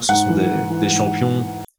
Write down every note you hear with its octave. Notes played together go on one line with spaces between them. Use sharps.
G#2 F#5
E3
E3
E3
G#2